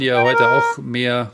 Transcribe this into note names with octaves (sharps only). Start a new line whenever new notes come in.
G5
A#5
A#4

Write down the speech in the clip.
die ja heute auch mehr